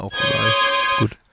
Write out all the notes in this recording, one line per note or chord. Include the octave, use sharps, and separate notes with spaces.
C#5 C6 D6 D#6 G6 G#6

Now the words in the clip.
auch überall. Ist gut.